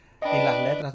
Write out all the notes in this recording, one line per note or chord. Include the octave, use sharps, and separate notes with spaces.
D4 B4 D#5 G5 B5